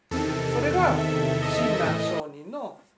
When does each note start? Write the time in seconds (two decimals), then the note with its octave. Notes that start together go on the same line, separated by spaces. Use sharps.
0.11 E2 C3 D#3 A4
0.98 E5
1.42 D#5
1.86 A2 E3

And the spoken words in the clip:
それが親鸞上人の